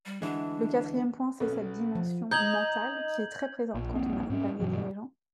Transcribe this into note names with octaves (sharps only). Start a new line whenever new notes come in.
G3
D2 E3 G#3 D4
B1 B3 C#4 A4
F3
D#4 G6 G#6 F#7
A#1
D#1 A#1 A#3 C4
G#2 C#4
G2 B2 E3 F#3